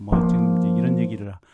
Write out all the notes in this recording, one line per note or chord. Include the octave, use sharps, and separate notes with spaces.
F3 A#3